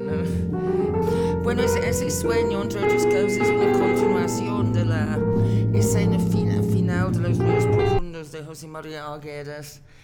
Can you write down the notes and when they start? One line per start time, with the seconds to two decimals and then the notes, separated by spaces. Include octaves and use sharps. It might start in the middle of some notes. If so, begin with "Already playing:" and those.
Already playing: G3 A#4
0.10 F2
0.30 F1
0.49 D3 F#4
0.67 G3 G4
0.80 G#4
0.88 F2
0.94 A4
1.07 F1 A#4
1.27 D3
1.46 G3
1.58 A#4
1.65 F2 B4
1.85 F1
2.05 D3
2.24 E4 A#4
2.43 G3
2.63 A#2
2.82 B3 G#4
3.02 E4
3.21 G3
3.40 A#2 G#4
3.60 B3 G4
3.80 E4 G#4
3.99 G3 A4
4.19 A#2
4.38 B3
4.58 A1
4.77 G#2
4.96 A1
5.16 F3 A#4
5.36 A1
5.55 G#2
5.74 A1 A#4
5.94 F3
6.03 A4
6.13 A1
6.33 G#2 G#4
6.52 A1
6.72 F3
6.91 A#1
7.10 A#2
7.30 A#1
7.40 G4
7.49 F#3 G#4
7.69 A#1
7.79 G4